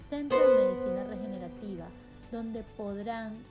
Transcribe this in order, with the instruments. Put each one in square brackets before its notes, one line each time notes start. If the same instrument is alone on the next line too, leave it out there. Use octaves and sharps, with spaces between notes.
[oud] B3 C5